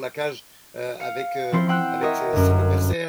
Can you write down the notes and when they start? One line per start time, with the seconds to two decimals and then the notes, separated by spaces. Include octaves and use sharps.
1.00 F5 C#7
1.52 F3 C4 E4 C6 C#7
1.69 F#5 G5 C6 E6 F#6
2.02 A#4 C#5 D#5 E5
2.33 G1 F#2